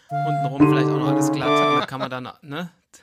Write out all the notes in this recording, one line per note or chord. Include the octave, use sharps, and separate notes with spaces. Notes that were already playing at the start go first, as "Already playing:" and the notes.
D3 F5
D3 D#4 G4 C6 D#7
C#3
D3 E5 D6